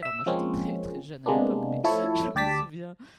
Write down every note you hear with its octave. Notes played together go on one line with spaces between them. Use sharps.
E5 E6
F3 G#3 A#3 C4 C#4
C3 G#3 A#3 B3 D4
F3 A3 E4 A4 C#5
D2 G4 D5 A5 B6